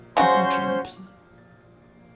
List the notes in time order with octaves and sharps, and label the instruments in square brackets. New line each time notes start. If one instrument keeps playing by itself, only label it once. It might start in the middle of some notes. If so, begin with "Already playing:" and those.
[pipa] C#3 F#4 [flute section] C#4 C5 C6